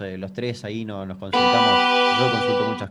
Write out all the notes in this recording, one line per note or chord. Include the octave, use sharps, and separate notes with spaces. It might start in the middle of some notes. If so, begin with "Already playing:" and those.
B3 G4 B4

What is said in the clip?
eh, los tres, ahí no, nos consultamos. Yo consulto muchas